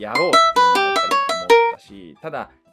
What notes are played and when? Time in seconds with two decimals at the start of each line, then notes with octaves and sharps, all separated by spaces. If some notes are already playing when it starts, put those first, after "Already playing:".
0.15 C6
0.33 E5
0.56 B4
0.75 G4
0.96 E5
1.11 C#5
1.29 E5
1.50 A#4